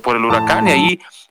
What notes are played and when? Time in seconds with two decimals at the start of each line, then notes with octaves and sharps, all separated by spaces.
0.30 A2 A5
0.66 F#3 A5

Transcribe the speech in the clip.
por el huracán y ahí